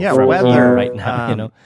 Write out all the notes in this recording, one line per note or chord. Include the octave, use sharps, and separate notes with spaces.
C3
B2